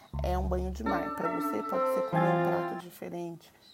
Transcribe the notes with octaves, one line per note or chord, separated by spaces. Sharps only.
C#2
C#4 D4 A4 D5
A4 E5
C4
E3 F3 C4 F4 G5 G#5 C6 A6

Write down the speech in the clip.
é um banho de mar. Para você, pode ser comer um prato diferente.